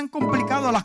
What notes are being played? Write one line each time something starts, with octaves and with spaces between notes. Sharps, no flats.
A2 G#3 D4 B5
C#6
B5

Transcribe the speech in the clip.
han complicado las